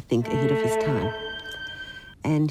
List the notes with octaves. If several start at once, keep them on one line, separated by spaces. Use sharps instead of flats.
A3
G6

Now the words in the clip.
think, ahead of his time. And